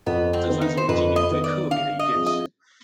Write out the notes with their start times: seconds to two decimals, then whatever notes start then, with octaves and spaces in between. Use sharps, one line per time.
0.06 F2 B3
0.33 C4
0.48 D#3 B3
0.61 D#4
0.77 C5
0.88 F2 B4
1.16 D#5
1.30 D#3 B3
1.44 D5
1.71 D3 F5
1.99 D#5
2.13 F3 C4 F4 G#4
2.26 D#5